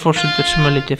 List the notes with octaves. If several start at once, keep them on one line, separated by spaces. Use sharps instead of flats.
F4